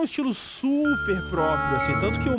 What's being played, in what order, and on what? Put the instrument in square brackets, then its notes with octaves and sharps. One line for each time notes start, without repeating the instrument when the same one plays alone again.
[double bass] D2 [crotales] F6
[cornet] C#4 [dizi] E6
[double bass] D#2 A2 [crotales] C#7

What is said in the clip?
um estilo super próprio, assim. Tanto que o